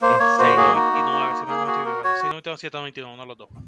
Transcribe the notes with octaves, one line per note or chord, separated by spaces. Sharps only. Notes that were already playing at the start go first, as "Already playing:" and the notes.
A#3 C5
A#3 C#5
F#4 C5
A#3 G#4
D#4 F#4
A#3
D#4
A#3
A#3 G#4
F#4 G#4
F#4 A#4
F#4 C#5